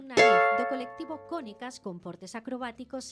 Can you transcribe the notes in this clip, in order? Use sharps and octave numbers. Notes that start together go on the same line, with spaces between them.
A4 C#5 F5